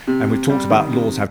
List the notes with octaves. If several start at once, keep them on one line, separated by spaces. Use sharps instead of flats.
C3
C3
G3
D#3
C3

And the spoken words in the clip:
And we've talked about laws have